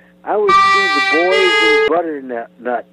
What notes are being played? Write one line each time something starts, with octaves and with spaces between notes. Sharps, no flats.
G4 D6
G#4 A4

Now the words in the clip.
I would see the boys in butternut